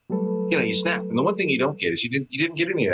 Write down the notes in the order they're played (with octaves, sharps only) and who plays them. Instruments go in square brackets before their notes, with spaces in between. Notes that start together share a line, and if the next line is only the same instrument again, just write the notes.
[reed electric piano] F#3 G3 A3 A4 B4